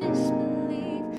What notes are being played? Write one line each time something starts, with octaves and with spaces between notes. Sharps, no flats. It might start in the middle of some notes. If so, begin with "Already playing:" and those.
C3 F#3 A#3 D#4 G#4
F#3 A#3 D#4 G#4